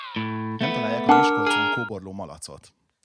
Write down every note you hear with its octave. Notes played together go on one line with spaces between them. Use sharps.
A2
A3 B3
D4 A#4 F#5 A5 D6 F6
G#4 A#4 F6